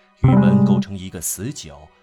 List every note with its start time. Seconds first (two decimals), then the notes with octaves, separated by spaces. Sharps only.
0.24 C3
0.28 C4
0.32 G3
0.37 G#3